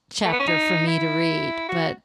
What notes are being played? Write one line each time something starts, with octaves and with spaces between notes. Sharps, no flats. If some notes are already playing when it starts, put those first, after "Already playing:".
A3
B3
C#4
D#4
E4
F#4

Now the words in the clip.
chapter for me to read, but